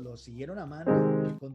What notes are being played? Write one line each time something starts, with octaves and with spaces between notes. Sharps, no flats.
C3 D#3 G#3 C4